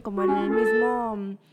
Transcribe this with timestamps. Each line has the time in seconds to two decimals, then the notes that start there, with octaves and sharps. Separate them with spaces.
0.17 F#4
0.28 C#4
0.39 F4
0.51 A4